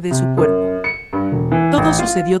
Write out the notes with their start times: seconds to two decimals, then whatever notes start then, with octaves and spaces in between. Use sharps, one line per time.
0.11 C3
0.38 F#2
0.84 C#7
1.13 G2
1.32 E1
1.52 E3
1.77 A1
1.99 F4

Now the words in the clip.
de su cuerpo. Todo sucedió